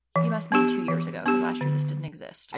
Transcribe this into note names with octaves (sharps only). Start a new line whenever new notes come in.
E3
B3 D4 G4
E3
B3 D4 G4
D3